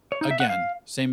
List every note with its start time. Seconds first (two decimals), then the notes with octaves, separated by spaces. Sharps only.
0.12 C#5
0.21 D#4
0.31 E5
0.40 F#5
0.49 F5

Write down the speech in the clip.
Again, same